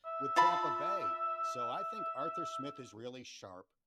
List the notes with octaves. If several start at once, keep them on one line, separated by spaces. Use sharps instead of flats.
E5
F4 A5 B5